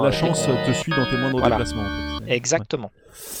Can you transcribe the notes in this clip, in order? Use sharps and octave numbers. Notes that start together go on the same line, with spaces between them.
D#3 F#3 D#5 A5 B5
F#3 D#4 C#5 D#6 G#6
D2 D4 C#6 G6